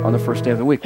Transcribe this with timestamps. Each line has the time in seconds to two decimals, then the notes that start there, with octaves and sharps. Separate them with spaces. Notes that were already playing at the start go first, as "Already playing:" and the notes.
Already playing: A#2 E3
0.09 G#3
0.30 E3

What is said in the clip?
On the first day of the week.